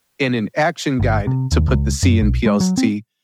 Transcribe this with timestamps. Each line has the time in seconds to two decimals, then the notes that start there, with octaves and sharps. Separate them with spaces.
1.00 G1
1.27 C3
1.52 D#2
1.68 C#2
2.03 F#2
2.21 B1
2.46 G#3
2.60 F#3
2.78 C4